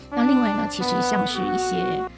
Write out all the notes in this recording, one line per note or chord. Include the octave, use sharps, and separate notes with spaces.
D4
B3
F#4